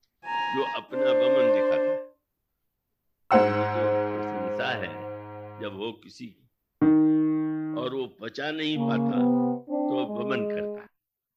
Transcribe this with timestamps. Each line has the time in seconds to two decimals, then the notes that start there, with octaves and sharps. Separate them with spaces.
0.25 G#5 A#5
0.93 D4 C5
3.31 G#2 G#3 C5 F#5 E6
6.81 D#3
8.76 C#3 A#3
9.12 C3 B3
9.69 C4 D4
10.06 G#3